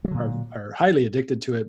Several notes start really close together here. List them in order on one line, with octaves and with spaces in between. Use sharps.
G3 F#3 D3 A#2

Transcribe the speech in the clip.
are are highly addicted to it.